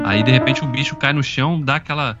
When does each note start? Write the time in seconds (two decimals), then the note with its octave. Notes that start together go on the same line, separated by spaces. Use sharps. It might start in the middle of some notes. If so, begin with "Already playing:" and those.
Already playing: D4
0.12 D#4
0.21 D4
0.31 D#4
0.41 E4
0.51 D#4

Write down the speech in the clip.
Aí de repente o bicho cai no chão, dá aquela.